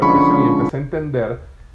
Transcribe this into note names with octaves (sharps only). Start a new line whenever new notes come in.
D3 F3 G#3 C#4 B5 C#6